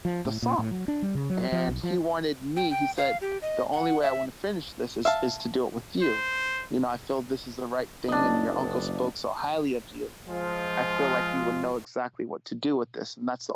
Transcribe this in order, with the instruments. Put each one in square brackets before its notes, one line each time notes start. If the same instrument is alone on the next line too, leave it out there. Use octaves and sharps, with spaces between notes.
[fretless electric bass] F3
A2
A#2
A2
F#3
D4
G3
C#3
F#3
F3
B1
F3
[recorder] G5
G5
F5
G4
D#5
F#5
E5
[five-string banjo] E5 F5 A5
[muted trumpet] C5
[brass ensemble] F#1 [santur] D4 D#5
[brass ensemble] F3 G#3 [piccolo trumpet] F4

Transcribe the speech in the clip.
the song. And he wanted me, he said, the only way I want to finish this is, is to do it with you. You know, I feel this is the right thing, and your uncle spoke so highly of you. I feel like you would know exactly what to do with this, and that's the